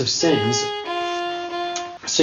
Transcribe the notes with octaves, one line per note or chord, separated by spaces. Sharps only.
G#4
F4
F4